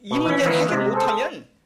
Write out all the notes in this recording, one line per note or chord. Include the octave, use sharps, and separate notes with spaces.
B2
E3 C#4
D#3 E3 A#3 B4
C3 G#3
G#4 A4 C5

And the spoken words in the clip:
이 문제를 해결을 못하면